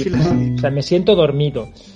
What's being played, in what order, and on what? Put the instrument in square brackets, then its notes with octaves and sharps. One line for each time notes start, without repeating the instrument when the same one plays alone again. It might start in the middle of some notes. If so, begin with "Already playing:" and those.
[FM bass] B2
D#3
F3
B2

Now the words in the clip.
I feel asleep. O sea, me siento dormido.